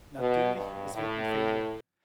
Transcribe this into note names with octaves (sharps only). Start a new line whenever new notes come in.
B2
G2
A2